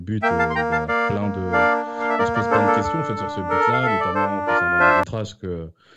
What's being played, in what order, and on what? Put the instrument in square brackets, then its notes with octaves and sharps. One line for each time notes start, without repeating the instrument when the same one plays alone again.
[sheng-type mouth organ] A#3 E5 G5
F5 A5
C6
A#3 G5 A#5
F5 A5
A#3 D5 F5
A#3
D4 D5 F5
A#3
F5
E5
A#3 A#4 D5
A#4 D5
D4 A4 C5
A4
A4
D4
A4 A#4
F5
A4 E5
D5
D4 A4 C5
F4 A#4 D5
D4 C5 E5